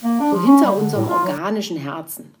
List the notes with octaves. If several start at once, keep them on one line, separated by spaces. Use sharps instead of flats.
A#3
D4
F3
C#4
G3
D3
A2
F4
F#3